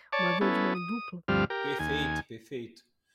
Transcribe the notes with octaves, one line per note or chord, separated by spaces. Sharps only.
C#5 D5 A5
B3 C#4 E4 A4
D#6
D2 G2 F3 G3 C4 F6
G4 A#4
D#2 G#5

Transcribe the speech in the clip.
uma via de mão dupla. Perfeito, perfeito.